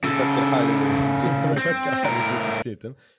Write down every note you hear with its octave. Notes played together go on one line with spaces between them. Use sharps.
C#3 A4
C4
A2 A#4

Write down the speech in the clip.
يفكر حاله جيسون ما. يفكر حاله جيسون تيتم.